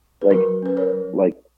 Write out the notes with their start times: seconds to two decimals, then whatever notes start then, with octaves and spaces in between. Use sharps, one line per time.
0.21 B4
0.31 F#3 F#4 A#4
0.62 C#4 B4
0.77 A#4 C#5
0.92 F#3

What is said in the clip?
like like